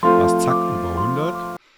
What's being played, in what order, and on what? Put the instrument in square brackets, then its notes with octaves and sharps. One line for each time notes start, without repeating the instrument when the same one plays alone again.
[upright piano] F3 A3 C4 F4 [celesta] C6
[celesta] D6
C6
D6